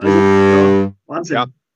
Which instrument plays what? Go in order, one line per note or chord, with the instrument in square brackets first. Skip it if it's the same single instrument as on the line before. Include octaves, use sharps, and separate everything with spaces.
[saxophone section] G2